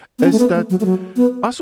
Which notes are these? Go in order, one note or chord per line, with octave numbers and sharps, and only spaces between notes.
B3
C#4
A3
B3
A3
F#3
A3
F#3
B3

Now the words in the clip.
is dat as